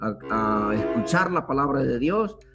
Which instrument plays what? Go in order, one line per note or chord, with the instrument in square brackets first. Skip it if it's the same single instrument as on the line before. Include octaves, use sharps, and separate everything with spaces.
[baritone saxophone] C#2
[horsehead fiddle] E4 F4